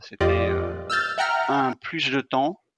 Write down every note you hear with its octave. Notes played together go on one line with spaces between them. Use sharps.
F2 F4 G4 D5 D#5
E6 F6 G6 A6
E5 F#5 G5 A#5 F6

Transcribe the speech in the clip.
C'était euh, un plus de temps